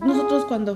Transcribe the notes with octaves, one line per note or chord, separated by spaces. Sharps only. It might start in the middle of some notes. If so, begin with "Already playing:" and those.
E4
F4
G#4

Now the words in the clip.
nosotros cuando